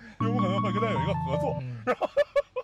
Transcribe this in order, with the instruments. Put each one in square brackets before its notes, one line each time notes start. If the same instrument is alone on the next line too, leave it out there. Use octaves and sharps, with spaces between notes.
[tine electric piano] A#2 G3 A#3 D4 C#6
C#6
C#6
C#6
F2 C#3 E3 A#5
A5
D5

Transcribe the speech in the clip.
因为我可能会跟他有一个合作，嗯，